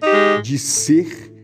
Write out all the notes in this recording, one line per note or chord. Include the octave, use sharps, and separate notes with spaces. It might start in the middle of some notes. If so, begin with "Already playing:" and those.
G#3 D#4 G4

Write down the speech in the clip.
de ser